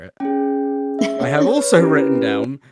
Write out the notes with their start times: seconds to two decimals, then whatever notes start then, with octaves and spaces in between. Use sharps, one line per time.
0.20 C#4 G#4 G5
0.99 E5
1.18 C#5
1.38 C#5
1.57 B4
1.77 C#4 E4 G4 A#4
1.96 B4
2.16 B4